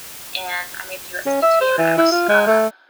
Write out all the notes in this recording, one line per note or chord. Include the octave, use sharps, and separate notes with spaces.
C#4
E5
C5
E3
E4
F4
G#3
A3